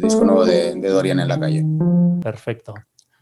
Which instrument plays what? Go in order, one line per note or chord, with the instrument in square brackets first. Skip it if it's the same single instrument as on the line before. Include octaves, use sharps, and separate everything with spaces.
[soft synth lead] A3
A#3
A3
F#3
C#3
D#3
F3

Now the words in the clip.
disco nuevo de, de Dorian en la calle. Perfecto.